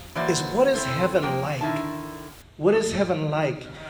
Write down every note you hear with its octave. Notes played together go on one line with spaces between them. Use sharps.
E3 F#3 A#3 C5 D5
C4 E4 A4 C5
F3 A#3 A#4 G5
D3 D#3 E4 A5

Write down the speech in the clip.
is what is heaven like? What is heaven like?